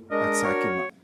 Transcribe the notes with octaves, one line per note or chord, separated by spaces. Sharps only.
G#3 D4 A#4 D#5
F#4 C#5